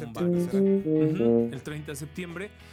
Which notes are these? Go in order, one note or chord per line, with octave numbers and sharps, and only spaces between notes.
F3
G3
D#3
A#2